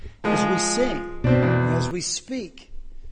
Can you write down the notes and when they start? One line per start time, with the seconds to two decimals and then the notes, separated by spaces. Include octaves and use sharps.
0.24 F3 G#3 D#5
1.24 B2 C4 D4
1.42 E2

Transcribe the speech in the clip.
as we sing and as we speak